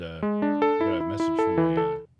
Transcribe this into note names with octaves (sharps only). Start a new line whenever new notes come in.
G#3
D4
A4
E4
E4
E4
A4
E3
A4